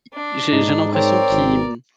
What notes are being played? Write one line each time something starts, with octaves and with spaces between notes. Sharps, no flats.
D4
G#2 D#4
C4 A#4 C#5 D5
G#1